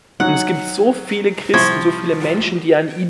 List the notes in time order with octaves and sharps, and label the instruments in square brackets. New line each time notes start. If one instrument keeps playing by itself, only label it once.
[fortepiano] F#3 D#4 [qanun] F#5
[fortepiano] C2 E4 C#6 [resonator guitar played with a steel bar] F3 [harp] G#6